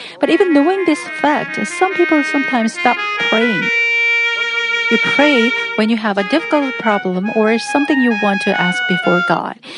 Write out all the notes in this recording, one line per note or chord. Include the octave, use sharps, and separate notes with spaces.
C#4
C#4
F4
D#4
C#4
D#4
F4
D#4
F4
G#4
A#4
B4
A#4
G#4
A#4
G#4
A#4
F#5
G#5
G#5
G#5
A#5
G#5
G#5
F#5
F#5
F5